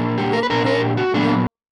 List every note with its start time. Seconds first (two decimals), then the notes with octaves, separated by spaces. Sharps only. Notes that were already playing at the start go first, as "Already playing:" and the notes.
Already playing: A#2 A#3 D4
0.18 G4
0.33 A#4
0.43 B4
0.50 A#2 A#3 D4 A#4
0.66 A#4
0.81 G4
0.97 F#4
1.14 A#2 F#3 B3 D4